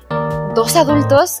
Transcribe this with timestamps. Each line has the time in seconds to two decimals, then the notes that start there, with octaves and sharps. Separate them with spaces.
0.10 D#2 A#4 D5
0.50 D#2
0.89 A2 C5 D#5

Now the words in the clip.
dos adultos